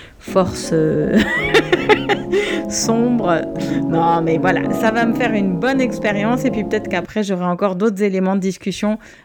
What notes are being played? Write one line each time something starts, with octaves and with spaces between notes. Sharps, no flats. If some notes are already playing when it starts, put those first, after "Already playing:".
C2 B2 G#3 B3 D#4
F#3 A3 C4
F3 G#3 C4 E4
D#3 G3 C4 F4 G#4
C#2 C3 F3 G#3 B3
F3 G#3 C#4
G#3 C4 E4
D3 F3 A3 D4
F#3 A#3 C#4 E4
F#2 C#3 E3
F#3 A#3 C#4 F#4 B4
C#3 F#3 A#3
B2 G#3 B3 E4
C#3 E3 G3 B3 D#4
G3 A#3 C#4
G2 E3 A3 C4
F#2 D#3 G#3 C4
A2 F3 G#3 C#4 F4
F3 G#3 C#4 E4